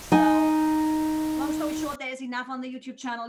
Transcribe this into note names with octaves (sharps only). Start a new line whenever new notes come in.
D#4 G#5